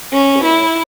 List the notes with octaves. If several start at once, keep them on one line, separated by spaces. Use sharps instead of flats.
C#4
E4